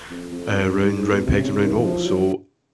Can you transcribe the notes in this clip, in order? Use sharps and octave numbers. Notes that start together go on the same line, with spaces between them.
F2
F2
F#2
G2
G#2
G#2
B2
C3
C#3
C3
D#3
E3
F3
F#3